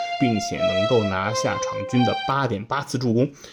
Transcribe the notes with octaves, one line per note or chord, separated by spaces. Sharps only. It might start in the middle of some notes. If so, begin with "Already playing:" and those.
Already playing: F5
E5
C5
G5